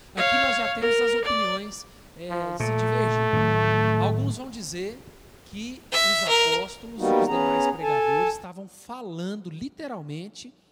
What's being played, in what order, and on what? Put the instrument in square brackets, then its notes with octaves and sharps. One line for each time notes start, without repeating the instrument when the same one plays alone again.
[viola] C#5 F5
A#4
D5
[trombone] F3
[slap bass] A#2 [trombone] A3
[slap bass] A2 D#3 F#3
[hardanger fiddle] E5
A#4
[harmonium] G3 A#3 B3 D#4 F#4
B3 C#4 G#4 A#5
A4 G#5 A5